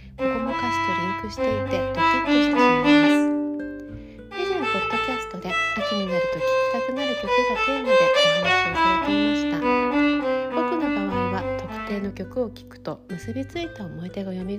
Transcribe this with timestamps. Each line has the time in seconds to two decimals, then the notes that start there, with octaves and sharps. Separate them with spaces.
0.19 C4
0.49 E4
1.37 C4
1.67 C4
1.96 E4
2.26 D4
2.55 B3
2.85 D4
4.32 G4
4.62 A4
4.91 A4
5.50 E5
5.80 D5
6.09 C5
6.38 C5
6.97 D5
7.27 B4
7.56 A4
7.86 C5
8.15 D5
8.45 F#4
8.74 E4
9.04 D4
9.62 B3
9.93 D4
10.22 C4
10.51 B3
10.81 D4
11.10 B3
11.39 C4
11.69 A3